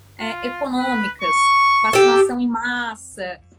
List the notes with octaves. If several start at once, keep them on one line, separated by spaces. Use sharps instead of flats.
F4
B4
C#6
G4 A4 E6